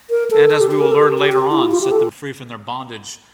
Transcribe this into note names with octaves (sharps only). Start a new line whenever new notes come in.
A#4
A4
A4
G4
G4
A#4
A4
G4
G4
G4
E4
F4
F4
G4
A4